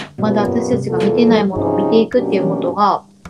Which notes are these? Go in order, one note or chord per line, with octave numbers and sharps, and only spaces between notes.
F#2 A#2 F#3 B3 F4 G4
E2 A#3 F4 A4
C3 F3 C#4 D#4 G#4
B2 F#3 A#3 C#4 D4 G4